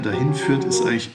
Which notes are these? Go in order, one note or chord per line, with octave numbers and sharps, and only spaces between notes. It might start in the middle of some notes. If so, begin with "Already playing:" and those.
F#3 G4
C#4
F#3
F#3
A#3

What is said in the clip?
dahin führt, ist eigentlich